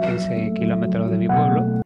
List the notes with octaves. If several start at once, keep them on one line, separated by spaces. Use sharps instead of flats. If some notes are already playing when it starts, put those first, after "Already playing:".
Already playing: F#3 E5
F#3
A3
F#3
F#3
F#3
B2 F#5
A3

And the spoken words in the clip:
15 kilómetros de mi pueblo,